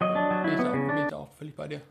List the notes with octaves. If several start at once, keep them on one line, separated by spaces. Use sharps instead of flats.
F#3 D#5
D4
F#3
E4
B3
C#3
D4